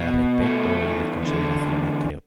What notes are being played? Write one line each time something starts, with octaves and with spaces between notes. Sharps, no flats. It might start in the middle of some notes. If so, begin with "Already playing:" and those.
B2
A3
E2
D3
E2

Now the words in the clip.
de respeto y desconsideraciones creo